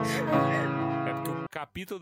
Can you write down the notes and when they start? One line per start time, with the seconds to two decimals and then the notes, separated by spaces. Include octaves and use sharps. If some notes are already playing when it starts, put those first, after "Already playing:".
Already playing: F#2 C#3 E3 A3
0.27 D#4
0.32 A2 C#3 E3 C#4
0.77 A2 E3
1.24 E3